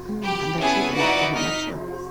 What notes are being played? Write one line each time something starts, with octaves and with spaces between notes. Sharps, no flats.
G4 B5
B3 C#4 E4 G#4 A4 B4
D#4 E4 F#4 B4 D5 F#5
D#4 D#5 F6 B6